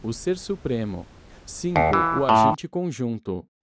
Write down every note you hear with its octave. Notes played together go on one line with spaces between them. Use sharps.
D#2
E3
A2